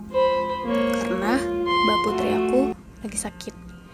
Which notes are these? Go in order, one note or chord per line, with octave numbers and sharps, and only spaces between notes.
C5 B5
A#3 C#5
F4
C6
A3 F#4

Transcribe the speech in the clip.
Karena Mbak Putri aku lagi sakit.